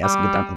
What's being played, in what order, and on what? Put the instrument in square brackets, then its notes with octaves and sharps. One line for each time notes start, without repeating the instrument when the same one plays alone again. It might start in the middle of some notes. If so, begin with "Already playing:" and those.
[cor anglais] G3